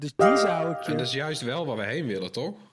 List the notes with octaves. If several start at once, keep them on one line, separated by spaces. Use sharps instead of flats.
G4 D#5 F5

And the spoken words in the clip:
Dus die zou ik je... En dat is juist wel waar we heen willen, toch?